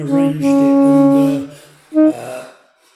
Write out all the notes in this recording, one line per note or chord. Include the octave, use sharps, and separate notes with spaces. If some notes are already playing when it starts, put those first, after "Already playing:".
C#4
C#4
D#4